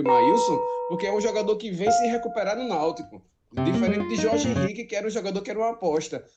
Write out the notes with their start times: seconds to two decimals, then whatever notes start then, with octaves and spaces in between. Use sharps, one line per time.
0.06 B4 A#5
1.87 F5
3.57 C3
3.74 A#3
3.87 G#3
4.00 F4
4.18 D#4
4.32 D4
4.44 A#2
4.56 C#3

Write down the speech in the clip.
o Maílson, porque é um jogador que vem se recuperar no Náutico. Diferente de Jorge Henrique, que era um jogador que era uma aposta.